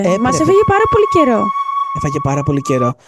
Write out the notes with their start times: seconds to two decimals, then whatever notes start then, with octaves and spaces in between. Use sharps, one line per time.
0.08 C#6
2.64 D6